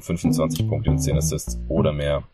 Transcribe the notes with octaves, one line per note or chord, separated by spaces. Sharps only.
D#3 B3 C4
A2
D#2 D3 C4
D#2 D#3 E3
A#1
G2 C3 G#3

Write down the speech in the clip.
25 Punkte und 10 Assists oder mehr.